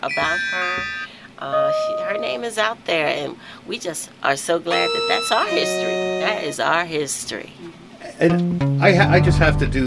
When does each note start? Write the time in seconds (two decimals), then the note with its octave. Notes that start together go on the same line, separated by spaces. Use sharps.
0.08 B6 D7 D#7
0.24 G6 A6
0.62 D#6
1.53 D#5 D#6
4.71 A#4 E6
5.47 F#3 D#5
8.30 F3
8.61 C#3
8.94 G1 D3
9.27 D#1